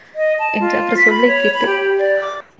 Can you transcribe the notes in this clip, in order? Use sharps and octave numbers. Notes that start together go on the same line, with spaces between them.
D#5
A5
F4
B6
B5
C#5
B5
G4
D5
D6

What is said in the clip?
என்று அவர் சொல்லை கேட்டு